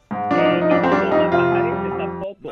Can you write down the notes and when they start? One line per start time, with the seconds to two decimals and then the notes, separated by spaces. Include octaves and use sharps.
0.11 G#2
0.31 F3 D4
0.38 D#4
0.45 D4
0.51 F3
0.61 D#4
0.71 F2 D4
0.84 C4
0.91 G3 D4
1.11 F2 D#4
1.31 C3 F4
1.52 F2
1.72 G3
1.92 F2